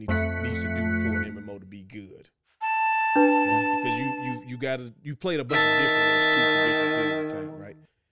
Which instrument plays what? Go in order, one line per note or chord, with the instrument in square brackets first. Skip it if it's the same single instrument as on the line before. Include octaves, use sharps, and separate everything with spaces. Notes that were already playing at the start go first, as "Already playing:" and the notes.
[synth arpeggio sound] F2 A3 F#6 B6 C#7
[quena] A5
[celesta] D4 B4
[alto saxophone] D#3 [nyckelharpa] E5 A5